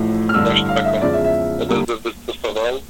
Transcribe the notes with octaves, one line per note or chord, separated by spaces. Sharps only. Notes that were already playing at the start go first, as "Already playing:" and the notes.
Already playing: A1 A2 F3 A3
F6
A1 G2 D3 E6
F5
E5
E1 E2 C#3 F3 D5
E5
E5
D3 G3 A#3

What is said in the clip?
i właśnie taką odezwę wystosował.